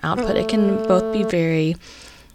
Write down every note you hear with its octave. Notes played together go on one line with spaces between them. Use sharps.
B3
A3